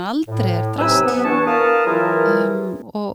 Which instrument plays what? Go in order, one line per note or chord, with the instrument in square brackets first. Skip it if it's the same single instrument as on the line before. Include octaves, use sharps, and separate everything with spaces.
[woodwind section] A2
C3 F#3 D#4 B4 G#5 E6
B3
E2 D4 G#5 A5 C#6
A#4 B4 F5 A5 D#6
E3 F#3 E4 F4 G#4 A#4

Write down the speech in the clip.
er aldrei er drasl. Um, og,